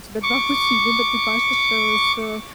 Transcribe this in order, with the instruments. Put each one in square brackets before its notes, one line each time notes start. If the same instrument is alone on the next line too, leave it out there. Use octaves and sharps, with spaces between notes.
[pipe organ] C#6 D6